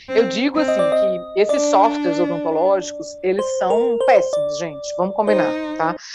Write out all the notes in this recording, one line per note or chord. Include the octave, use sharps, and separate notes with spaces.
C4
C4
D#5
D5
D#5
D4 D5
C5
A#4
C5
D5
D#4 C5